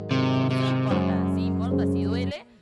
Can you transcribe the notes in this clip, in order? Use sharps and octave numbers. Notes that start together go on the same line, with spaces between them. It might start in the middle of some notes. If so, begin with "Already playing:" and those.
Already playing: G#2 D#3 F#3
G#2 C3 D#3 F#3
C3
F#2 C#3 G#3 C#4 G#4 C5
C#3 G#3 C#4 G#4 C5